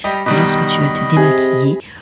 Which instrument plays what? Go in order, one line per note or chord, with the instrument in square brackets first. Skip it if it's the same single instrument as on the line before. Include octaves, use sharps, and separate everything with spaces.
[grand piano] G3 G4 D#5
[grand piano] B2 D#3 G3 [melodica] D#5 B5
[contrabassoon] C3 [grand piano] G#4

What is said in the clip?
lorsque tu vas te démaquiller